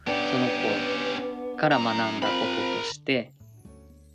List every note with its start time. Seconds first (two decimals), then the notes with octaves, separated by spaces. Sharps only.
0.07 B3 C#4 D4 G4
1.71 F#2 A#5
2.22 C4 F4 A#4 B5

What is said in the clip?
その子から学んだこととして、